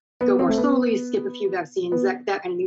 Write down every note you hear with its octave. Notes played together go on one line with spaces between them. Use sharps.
B3
C4
A3
B3
B3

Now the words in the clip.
go more slowly skip a few vaccines that, that kind of thing.